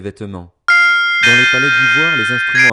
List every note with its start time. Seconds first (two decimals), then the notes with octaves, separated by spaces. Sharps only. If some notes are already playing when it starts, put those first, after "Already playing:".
0.68 F6 C7
1.23 G6 A6 A#6 D#7 G7
2.55 G#6 A#6 C7 D7